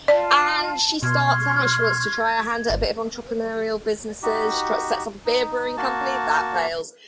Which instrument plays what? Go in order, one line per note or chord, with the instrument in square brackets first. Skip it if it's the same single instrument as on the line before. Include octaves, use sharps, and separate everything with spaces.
[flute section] F4 [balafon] D5 [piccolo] A5
[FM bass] B2 [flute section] C6 C#6 F6 [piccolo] G#6
[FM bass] G1 [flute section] D5
[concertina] D#4 F#4 G4
D#4
A#3 F#4 A5